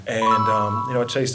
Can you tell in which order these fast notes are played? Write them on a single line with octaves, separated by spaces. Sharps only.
B5 C#6 E6